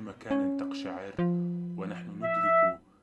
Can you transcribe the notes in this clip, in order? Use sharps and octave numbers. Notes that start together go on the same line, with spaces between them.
C#4
F3
E5